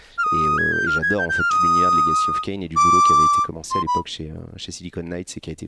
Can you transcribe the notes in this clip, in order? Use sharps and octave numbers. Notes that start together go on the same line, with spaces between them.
F6
D#6
G#6
G6
F6
G#6
G6
G6
F6
D#6
D6
C6
B5